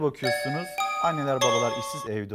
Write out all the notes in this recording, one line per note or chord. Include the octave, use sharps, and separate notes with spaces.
D5 F#5 G#6
G5 D#6
C#5 A5 C#6 C7 G7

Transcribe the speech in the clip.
bakıyorsunuz anneler babalar işsiz evde